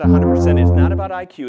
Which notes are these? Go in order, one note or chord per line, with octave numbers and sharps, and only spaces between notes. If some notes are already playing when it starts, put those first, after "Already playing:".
F2